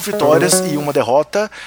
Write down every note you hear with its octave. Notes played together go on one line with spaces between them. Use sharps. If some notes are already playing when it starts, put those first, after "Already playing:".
G#3
C3
C#3
D#3
F#3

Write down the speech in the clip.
vitórias e uma derrota,